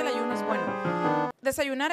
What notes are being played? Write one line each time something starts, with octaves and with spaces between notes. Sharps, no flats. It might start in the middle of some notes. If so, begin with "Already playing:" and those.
Already playing: B3 G#4
D4
G#3 B3
C5
G3 G#4
F3 D4
D#3 B3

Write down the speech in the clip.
el ayuno es bueno. Desayunar